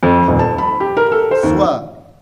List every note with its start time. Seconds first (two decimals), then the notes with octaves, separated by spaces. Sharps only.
0.03 F2
0.28 D#1
0.39 A5
0.58 B5
0.80 G4
0.97 A#4
1.12 A4
1.31 C5
1.43 D#2